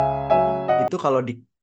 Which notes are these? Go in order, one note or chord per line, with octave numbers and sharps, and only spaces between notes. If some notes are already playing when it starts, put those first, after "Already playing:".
Already playing: C#2 C#3 E5 G#5
F#3 E5 G#5
D#5 F#5